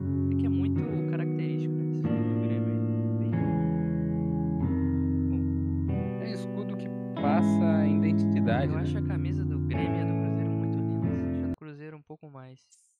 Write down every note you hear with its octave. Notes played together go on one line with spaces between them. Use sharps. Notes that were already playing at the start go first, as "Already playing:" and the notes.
Already playing: F#2 C#3 F#3
D#3 F#3 B3
A2 F3 A#3 D4
E2 C#3 E3 G#3 C#4
F2 C3 D#3
B2 G3 B3
G#2 E3 G#3 C#4 E4
F2 D3 F3
A2 E3 A3 C#4
F2 C3 F3 A3 D4